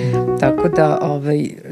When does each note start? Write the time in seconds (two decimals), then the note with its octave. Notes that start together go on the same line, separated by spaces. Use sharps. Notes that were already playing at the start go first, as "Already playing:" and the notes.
Already playing: B2 F#3 B3
0.13 F#4
0.28 F#4
0.43 D#4
0.58 G#4
0.73 F#4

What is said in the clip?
Mm. Tako da ovaj,